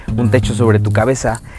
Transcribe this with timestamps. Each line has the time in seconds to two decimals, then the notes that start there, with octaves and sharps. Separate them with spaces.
0.08 A2
0.18 G#2
0.43 G#2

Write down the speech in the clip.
un techo sobre tu cabeza,